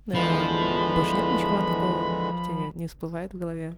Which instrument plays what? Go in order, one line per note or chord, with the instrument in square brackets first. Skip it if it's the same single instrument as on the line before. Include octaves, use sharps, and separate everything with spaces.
[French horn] E2 [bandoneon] D3 E3 G#3 [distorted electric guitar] F3 [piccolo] B5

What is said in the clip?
А, больше нет ничего такого? У тебя не, всплывает в голове?